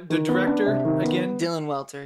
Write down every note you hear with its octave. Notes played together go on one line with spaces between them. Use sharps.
D#3
B3
D4
C3
D#3
B3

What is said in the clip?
the director, again, Dylan Welter.